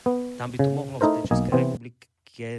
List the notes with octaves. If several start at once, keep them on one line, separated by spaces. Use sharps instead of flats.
B3
C#3
A3 D#4 E4 A#4 C5
B1 A#3 D#5 G#5
C3 E3 B3 C4